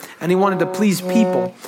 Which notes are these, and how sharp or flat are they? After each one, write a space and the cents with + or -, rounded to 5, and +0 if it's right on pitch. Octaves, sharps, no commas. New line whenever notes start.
F#3 +0
F#3 -20